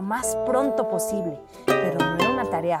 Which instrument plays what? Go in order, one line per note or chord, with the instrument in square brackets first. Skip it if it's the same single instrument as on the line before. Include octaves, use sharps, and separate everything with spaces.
[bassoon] A3
[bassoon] C#3 [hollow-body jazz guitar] G4 D#5
[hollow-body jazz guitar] D#4
[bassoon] G2 [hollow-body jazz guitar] A5 C6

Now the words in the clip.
más pronto posible, pero no era una tarea